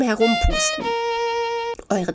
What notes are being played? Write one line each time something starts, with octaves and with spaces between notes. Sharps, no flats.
F5
D#5
A#4